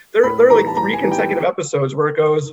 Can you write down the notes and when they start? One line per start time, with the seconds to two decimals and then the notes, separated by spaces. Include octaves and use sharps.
0.23 A2 B5
0.50 E3 G3 B3 D#4 A#5
0.67 A5
0.76 A2 A#5
0.93 G#5
1.03 E3 G3 B3 D#4
1.12 G5